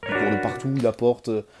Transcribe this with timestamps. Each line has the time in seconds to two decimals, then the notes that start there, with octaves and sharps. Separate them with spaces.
0.03 A#4
0.06 C#5
0.09 B4
0.12 D4
0.15 F#4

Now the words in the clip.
Il court de partout, il apporte, euh,